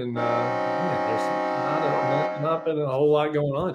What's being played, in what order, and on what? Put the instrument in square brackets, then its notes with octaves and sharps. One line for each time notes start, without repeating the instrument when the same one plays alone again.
[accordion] F#3 C4 C#4 D#4